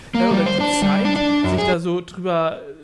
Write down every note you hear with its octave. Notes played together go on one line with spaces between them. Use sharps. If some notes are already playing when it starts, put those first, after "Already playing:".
A#3
G3
C5
D4
G3
D4
D4
F#2
G#4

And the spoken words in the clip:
äh, oder die Zeit, sich da so drüber,